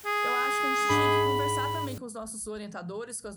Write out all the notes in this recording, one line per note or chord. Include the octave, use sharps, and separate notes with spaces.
G#4
G#2 D4 F#5 B5